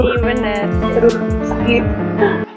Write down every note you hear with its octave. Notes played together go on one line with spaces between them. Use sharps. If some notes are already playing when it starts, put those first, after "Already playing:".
A3
A3
F3
A3
A3
A3
D4
G#2
G#2
F3
A3